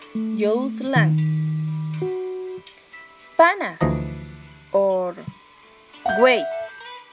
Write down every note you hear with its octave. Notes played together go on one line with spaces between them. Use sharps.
A3
D#3
F#4
D2 E3 F3 D#5 A#5
E5 F#5 G6